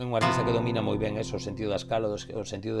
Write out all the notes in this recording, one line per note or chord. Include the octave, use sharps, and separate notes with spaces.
C3 F3 B3